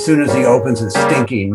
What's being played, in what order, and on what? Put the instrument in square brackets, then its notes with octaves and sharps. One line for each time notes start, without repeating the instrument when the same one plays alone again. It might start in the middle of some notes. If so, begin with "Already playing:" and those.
Already playing: [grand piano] G#4
[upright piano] C#3 G3 A#3 C#4 G4 [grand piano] A#4 C#5
[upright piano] C#3 G3 A#3 C#4 G4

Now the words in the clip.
soon as he opens his stinking